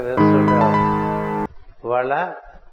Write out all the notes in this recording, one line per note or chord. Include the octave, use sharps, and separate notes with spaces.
G#2 D#3 G#3 B5
B5
A5
B5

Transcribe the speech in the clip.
వేస్తూ ఉండేవారు. వాళ్ళ